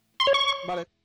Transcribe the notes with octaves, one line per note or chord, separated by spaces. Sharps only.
C6
C#5
C#6